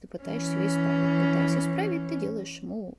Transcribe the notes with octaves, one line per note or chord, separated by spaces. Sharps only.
E3 C#4